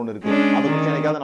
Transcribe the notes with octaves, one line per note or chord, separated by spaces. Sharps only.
G#3 C#4 D4
D#3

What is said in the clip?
ஒன்று இருக்கு. அதை குறித்து என்னைக்காவது